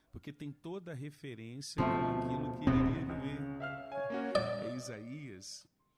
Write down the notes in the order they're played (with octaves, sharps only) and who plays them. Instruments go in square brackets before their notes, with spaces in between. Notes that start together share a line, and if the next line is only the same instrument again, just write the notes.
[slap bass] D2 B2 C4 [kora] F3 A3
[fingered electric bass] D1 B2 C4 [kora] B3
[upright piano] C#2
[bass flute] C#3
[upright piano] E5 F5 F6
[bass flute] C#5 [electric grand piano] G#5
[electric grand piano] A#3 C#4 F#4
[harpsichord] D5